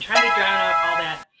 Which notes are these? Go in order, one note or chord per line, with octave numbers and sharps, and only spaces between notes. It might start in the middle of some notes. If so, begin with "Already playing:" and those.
E5 G#5 B5 E6 C7